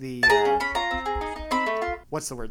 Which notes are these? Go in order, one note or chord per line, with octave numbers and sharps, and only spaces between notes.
A5
G#4 A#5
C#4
C#4 B5
F4 A#5
C4
G#4
D#4
D#4
C4 B5
A3
F4